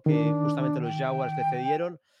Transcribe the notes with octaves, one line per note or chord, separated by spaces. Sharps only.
D#3 D4
G5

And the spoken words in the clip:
Que justamente los Jaguars le cedieron.